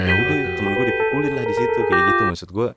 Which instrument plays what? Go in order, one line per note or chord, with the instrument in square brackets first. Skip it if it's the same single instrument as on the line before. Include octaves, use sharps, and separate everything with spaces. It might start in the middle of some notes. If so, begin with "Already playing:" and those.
[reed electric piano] G4 [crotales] G6 B6 D#7 G7
[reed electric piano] F#4
G4
G4
B4
A4
A4
G#4
A4
A#4
A#4
A4
G#4
[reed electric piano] G4 [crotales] D6 G6 A#6
[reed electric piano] F4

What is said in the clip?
ya udah oke. temen gue dipukulin lah di situ kayak gitu maksud gua.